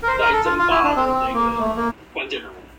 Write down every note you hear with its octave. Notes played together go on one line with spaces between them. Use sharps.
A#4
C5
A#4
A4
F4
F4
E4
D4
C4
C4
A#3
A#3
A3
A#3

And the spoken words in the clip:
再争霸的这个关键人物